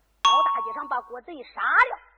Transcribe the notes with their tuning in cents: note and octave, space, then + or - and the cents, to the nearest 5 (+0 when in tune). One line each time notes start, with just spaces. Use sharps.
A#5 -20 C#6 +0